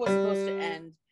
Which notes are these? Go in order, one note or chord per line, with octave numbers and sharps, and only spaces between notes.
G3